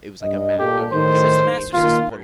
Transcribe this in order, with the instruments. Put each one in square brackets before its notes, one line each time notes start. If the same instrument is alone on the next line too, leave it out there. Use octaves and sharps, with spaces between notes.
[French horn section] G2 D#5
[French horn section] A#2 A#3 A4 [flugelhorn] G4
[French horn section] A2 D#3 [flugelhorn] C5
[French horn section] D#3 A#3 [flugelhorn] F4